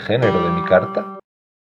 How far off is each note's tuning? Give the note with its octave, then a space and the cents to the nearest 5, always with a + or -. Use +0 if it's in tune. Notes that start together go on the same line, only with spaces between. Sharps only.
G3 -15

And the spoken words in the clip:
género de mi carta?